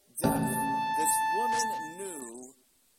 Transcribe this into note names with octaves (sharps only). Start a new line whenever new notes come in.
A1 A5